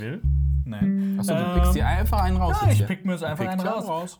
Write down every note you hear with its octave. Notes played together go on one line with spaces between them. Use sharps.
C#2
G3
C2
D1
G#2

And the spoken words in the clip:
will. Nein. Achso, du pickst Ähm, dir einfach einen raus. Ja, ich pick mir jetzt einfach einen dir raus.